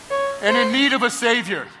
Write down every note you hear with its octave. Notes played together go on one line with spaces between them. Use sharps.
C#5
C5